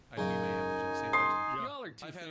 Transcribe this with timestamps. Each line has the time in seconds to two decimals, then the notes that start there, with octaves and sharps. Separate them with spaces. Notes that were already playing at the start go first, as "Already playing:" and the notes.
0.17 F#2 C#3 D#4 G#5
1.13 C6 D#6